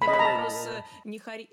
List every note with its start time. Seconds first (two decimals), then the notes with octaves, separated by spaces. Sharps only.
0.02 B5
0.07 D#5
0.13 B5
0.19 A#5
0.25 A5